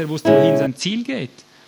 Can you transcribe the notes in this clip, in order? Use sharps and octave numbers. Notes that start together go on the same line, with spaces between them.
B2 G#3 C#4 E4